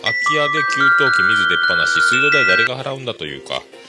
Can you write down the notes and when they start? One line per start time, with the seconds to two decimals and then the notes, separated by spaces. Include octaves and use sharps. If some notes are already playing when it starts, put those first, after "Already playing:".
0.06 B6
0.26 D6
0.57 G6
0.80 F6
1.07 F#6
1.32 G7
1.63 F#6
1.95 F6
2.13 E7
2.32 B6
2.49 G6